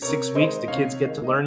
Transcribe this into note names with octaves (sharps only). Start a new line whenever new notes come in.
C3 A#4 C#5
D#3 G#3 C5 D#5
C3 C#5 F5
D#3 G#3
D#5